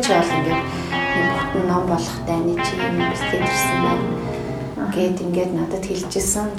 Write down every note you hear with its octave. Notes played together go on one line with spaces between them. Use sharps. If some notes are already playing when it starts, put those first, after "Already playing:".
C#4
F2 C4
C3 C4
F2 C4
F3
F2 C#4
C3
F2
F3
C2
A#2
C2
G#3
C2 C4
A#2 A#3
C2 C4
G#3 C#4
C#2 C4
C3
A#3
F3
C#2
C3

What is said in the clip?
чи бол ингээд нэг бүхтэн ном болох дайны чи юм бэлтгээд ирсэн байна. Гэт ингээд надад хэлжсэн.